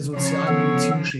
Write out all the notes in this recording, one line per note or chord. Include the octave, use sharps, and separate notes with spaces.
C#3 F3 C#5
B3 A4